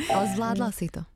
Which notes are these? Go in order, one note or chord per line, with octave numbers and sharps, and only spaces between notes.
B2 E5 G5
G3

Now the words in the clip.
Ale zvládla si to.